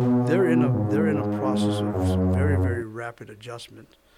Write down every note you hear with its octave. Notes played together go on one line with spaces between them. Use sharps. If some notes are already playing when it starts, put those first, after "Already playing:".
Already playing: B2
B2
G#2
G#2
G#2
F#2